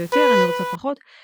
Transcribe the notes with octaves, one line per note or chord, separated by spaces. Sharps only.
B4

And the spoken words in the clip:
יותר אני רוצה פחות